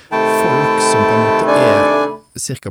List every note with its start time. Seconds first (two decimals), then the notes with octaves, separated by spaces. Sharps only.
0.12 C3 D#3 A3 G5 A5 B5
1.47 D4 D5 G#5